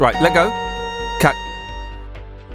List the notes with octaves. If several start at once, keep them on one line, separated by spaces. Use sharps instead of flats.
F#3 A#4 F#5 A#5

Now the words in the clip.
Right, let go. Catch.